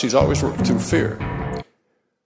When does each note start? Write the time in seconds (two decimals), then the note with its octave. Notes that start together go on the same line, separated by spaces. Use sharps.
0.21 F2 D3 E3
0.46 E3
0.58 A2 F#3 A#3 B3
0.91 G#2
1.20 F1 A#1 F2 C#3
1.41 B1 D3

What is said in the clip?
He's always worked through fear.